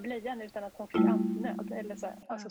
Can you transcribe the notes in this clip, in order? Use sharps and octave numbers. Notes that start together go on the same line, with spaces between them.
G3 A3 E4 F4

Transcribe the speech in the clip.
blöjan utan att hon fick andnöd. Eller så här, alltså